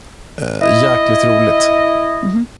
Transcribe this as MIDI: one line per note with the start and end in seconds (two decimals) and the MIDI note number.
0.62 2.35 64
0.62 2.35 75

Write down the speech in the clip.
äh, jäkligt roligt.